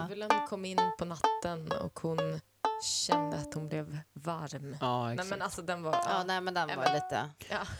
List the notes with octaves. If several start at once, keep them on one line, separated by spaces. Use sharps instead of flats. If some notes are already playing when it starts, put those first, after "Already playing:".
D4
A4
A4
C#5
C#5
A4
D4
F4
F#4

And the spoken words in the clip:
Djävulen kom in på natten och hon kände att hon blev varm. Ja, Nej men alltså den var, Ja, ja, nej men den var lite ja.